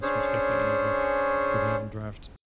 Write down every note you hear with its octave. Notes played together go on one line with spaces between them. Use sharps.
C#4 D4 G#4 C5 C#5